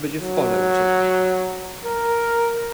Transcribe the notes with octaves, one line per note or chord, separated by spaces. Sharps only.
F#3
A#4